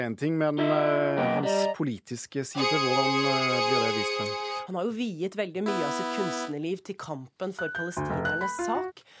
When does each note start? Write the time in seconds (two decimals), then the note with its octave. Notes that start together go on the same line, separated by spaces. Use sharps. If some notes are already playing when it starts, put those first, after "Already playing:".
0.58 F4 D#5 E5
1.17 F#2 A#3 B3 D#5 G5
1.43 G3 D5 D#5 A#5
2.57 G#4 C5 D#6 C#7
5.66 B3 E4
7.59 F#6
7.75 G6
7.97 D2
8.10 F1
8.25 F#6
8.41 B5
8.59 F4
8.75 F#4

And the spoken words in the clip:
én ting, men uh, hans politiske side, hvordan uh, blir det vist frem? Han har jo viet veldig mye av sitt kunstnerliv til kampen for palestinernes sak.